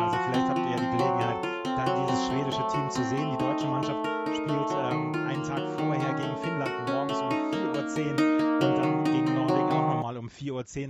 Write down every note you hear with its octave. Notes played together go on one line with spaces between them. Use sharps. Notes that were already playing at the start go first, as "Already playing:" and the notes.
Already playing: F3
F#4
C4
F3
C4
F#3
A4
F4
C4
F#3
C4
A3
A3
F#4
C4
A3
D#4
A3
A3
A#4
D#4
A3
F#3
D#3
F4
A#3
F#3
D#3
C#4
A3
A#4
F#4
C#4
A3
D#4
A#3
A#3
A#4
D#4
A#3
F#3
D#3
D#4
C4
F#3
D#3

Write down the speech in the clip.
Also vielleicht habt ihr ja die Gelegenheit, dann dieses schwedische Team zu sehen. Die deutsche Mannschaft spielt ähm, einen Tag vorher gegen Finnland morgens um 4.10 Uhr und dann gegen Norwegen auch nochmal um 4.10 Uhr.